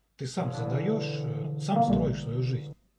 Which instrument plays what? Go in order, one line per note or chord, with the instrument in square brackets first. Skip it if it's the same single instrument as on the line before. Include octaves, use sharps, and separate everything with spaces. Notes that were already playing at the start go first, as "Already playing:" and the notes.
[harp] E1
D3 E3 D4
[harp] G1 [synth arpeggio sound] A3 A#3
[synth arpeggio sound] A#1 G3 A3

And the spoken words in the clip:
Ты сам задаешь, э, сам строишь свою жизнь.